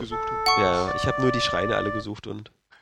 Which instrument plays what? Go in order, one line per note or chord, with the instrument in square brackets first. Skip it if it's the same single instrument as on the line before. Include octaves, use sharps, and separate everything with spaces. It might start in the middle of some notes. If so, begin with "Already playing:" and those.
[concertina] A4
[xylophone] F#5 C#6
[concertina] D5